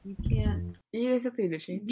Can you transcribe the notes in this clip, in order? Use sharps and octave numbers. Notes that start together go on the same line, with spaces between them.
E2
C3
G#2
F#2
F2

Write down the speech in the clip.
you can't There's nothing to change.